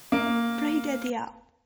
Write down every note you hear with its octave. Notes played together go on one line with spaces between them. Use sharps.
A#3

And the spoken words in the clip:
ပရိသတ်တစ်ယောက်